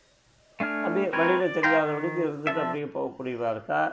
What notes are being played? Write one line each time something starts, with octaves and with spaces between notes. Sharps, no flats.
A3 D4 G#5 F6
G#3 C4 A#4 B4 C#5
D5
G#3 F5 G5 A#5 C6
D#3
F3 D4 A4 E5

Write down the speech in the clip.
அப்படியே வழியில் தெரியாதபடிக்கு இருந்துட்டு அப்படியே போகக்கூடியவா இருக்கா.